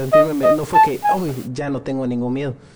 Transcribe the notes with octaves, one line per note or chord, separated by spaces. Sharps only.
D#5
D#5
A5
G#5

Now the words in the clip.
a sentirme, no fue que, hoy ya no tengo ningún miedo